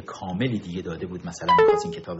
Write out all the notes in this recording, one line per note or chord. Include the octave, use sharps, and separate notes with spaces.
B5
A4
G#4